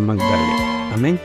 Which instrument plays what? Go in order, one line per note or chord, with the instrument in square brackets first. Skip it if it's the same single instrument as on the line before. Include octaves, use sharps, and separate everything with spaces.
[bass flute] A#3 [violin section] C#5 A5 C6 [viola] B5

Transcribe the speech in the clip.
Magdalena. Amén.